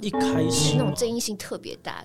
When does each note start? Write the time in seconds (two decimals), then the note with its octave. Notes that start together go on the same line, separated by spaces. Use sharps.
0.13 C4 A4 G#5
0.32 A#2
0.54 D3 D#3 F7